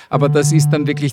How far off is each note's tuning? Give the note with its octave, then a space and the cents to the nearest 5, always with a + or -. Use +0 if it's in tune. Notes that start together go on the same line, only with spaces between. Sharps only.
D3 +5